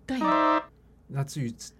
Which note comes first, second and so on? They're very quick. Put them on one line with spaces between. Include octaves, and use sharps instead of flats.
D#4 D5 E5 C5